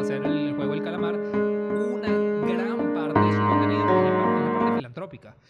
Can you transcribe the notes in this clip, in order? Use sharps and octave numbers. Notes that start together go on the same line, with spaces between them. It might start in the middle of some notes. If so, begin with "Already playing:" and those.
Already playing: G#3 D4
D4
G#3
G#3
G#3
G#3
G#3
A#3
D4
G#2
D4
F#3
A#3
A#3